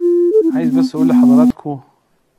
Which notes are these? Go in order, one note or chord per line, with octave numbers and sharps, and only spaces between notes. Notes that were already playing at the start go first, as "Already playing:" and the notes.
Already playing: F4
A4
E4
C4
B3
C4
C4
B3